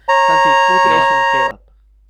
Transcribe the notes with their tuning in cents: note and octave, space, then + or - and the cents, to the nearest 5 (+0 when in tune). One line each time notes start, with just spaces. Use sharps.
C#5 -25 A#5 +0